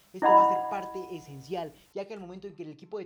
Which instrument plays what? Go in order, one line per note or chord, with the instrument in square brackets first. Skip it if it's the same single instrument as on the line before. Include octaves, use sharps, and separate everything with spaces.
[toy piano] E4 D#5 F#5 B5